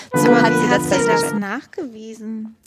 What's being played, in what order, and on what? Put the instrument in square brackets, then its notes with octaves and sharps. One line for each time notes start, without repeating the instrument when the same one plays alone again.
[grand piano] D3 F3 B3 [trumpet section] B4
[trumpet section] A#4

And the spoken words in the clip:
So Aber hat wie sie hat das sie das nachgewiesen?